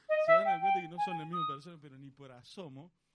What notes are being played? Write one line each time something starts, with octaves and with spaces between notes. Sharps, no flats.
D#5
E5
G5
G5
G#5
D#6